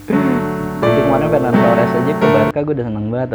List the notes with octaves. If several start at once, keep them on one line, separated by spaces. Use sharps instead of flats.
D3 F#3 A3
A#2 A3 D5
C3 F#3 A3
D3 A3 A#4